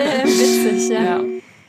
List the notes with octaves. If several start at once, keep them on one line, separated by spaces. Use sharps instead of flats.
A#3 F#4 D7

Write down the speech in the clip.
Witzig, ja. Ja,